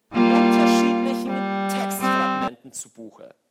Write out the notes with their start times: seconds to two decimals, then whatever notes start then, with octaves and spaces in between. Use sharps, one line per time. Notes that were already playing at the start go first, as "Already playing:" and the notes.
0.13 G3 A#3 F4
1.27 G3
2.01 G3 C4